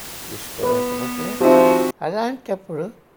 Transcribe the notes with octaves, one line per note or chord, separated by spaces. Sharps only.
B3 B4
F3 C4 D#4 F#4 G4 E5